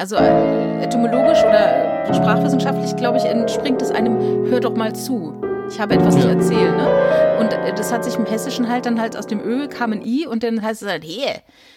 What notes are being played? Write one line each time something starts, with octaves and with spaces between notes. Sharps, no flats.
E3 A3 C#4 D#5 F5
D5 E5
D#5 F5
D5 E5
D#5 F5
F5 G5
C#3 F3 G#3 E5 F#5
D#5 F5
D#5 F5
D5 E5
A#4 C5
A4 B4
G#4 A#4
G4 A4
F#4 G#4
B2 G#3 B3 F#4 G#4
G4
D3 F3 A#3 C#4 F#4
G4
G4 A4
D5
B4 C#5
C5 D5
C#5 D#5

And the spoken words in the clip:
Also äh, etymologisch oder äh, sprachwissenschaftlich, glaube ich, entspringt es einem Hör doch mal zu. Ich habe etwas ja. zu erzählen, ne? Und äh, das hat sich im Hessischen halt dann halt aus dem Ö kam ein I und dann heißt es halt, hey,